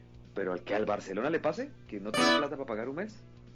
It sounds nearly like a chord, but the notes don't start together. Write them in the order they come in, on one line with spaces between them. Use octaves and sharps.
D5 B3 E4